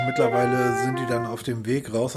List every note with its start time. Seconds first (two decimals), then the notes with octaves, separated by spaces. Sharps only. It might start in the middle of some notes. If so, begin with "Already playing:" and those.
Already playing: F5
0.17 A#4
0.29 G4
0.91 F4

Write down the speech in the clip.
mittlerweile, sind die dann auf dem Weg raus